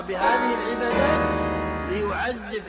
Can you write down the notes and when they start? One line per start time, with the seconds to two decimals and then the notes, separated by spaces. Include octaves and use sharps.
0.21 G3 D4 D#4 F#4 A#4 C#5
0.90 D#2 E3 G#3 B4 D5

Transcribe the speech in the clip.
بهذه العبادات ليعذب